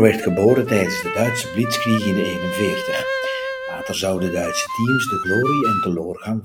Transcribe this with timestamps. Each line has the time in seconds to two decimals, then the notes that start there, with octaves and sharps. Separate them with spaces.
0.08 G5
0.20 F5
0.27 E5
0.47 C5
0.65 A4
0.85 B4
1.04 A4
1.23 B4
1.42 C5
1.62 D5
2.00 C5
4.16 C5
4.42 E5
4.46 D5
4.68 C6
4.87 F6
5.06 E6
5.25 G6
5.44 D6
5.63 E6